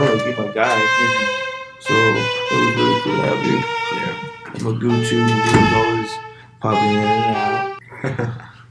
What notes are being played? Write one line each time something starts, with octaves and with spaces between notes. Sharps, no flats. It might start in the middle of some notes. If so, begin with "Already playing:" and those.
Already playing: D5
C5
C5
B4
C5
B4
A#4
A4
G#4
G#4
G4